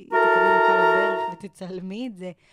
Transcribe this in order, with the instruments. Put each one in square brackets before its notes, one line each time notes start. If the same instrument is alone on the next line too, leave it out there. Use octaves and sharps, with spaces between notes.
[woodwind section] E4 F#4 A4 A#4 A5 A#5